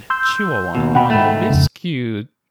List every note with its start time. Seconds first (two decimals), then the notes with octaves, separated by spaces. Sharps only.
0.10 C6 E6 G6
0.75 D#2 B2
0.95 B2 F#5 G5 B5
1.10 G#2 A3
1.50 F2 C#3